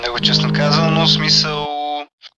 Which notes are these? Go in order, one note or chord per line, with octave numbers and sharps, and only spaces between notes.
D#3 G#3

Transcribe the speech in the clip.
него, честно казвам, но смисъл...